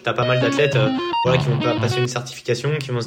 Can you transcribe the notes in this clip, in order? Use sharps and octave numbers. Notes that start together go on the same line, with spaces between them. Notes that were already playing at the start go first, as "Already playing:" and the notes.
D#5
C#4
C#5
C3
C4
F4
A#5
E2
C#2
D#4
A2
F#4